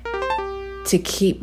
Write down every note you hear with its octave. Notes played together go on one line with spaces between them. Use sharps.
A#4
G4
C5
A5
G4